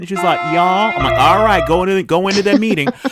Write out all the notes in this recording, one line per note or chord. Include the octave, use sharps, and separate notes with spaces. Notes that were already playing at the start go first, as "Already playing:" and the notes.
F4 A5 E6
A#1 E5 D6 D#6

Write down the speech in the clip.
And she's like, y'all. I'm like, all right, go into go into that meeting,